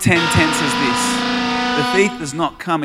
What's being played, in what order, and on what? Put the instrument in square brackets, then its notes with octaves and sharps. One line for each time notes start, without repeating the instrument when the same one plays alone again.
[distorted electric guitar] B3 A#4